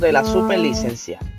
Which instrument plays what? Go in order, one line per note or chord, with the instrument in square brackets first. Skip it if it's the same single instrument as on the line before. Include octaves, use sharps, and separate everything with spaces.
[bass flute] A3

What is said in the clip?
de la superlicencia.